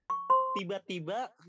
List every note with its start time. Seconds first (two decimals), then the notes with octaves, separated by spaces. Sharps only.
0.10 C#6
0.30 C5 C6